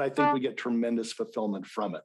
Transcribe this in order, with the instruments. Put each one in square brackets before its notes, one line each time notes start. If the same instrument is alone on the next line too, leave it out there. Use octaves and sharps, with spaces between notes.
[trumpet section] D4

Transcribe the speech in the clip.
I think we get tremendous fulfillment from it.